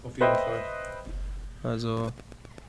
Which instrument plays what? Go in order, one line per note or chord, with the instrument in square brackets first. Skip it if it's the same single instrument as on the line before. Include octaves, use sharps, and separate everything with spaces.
[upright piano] B4 C5 D#5 E5 G5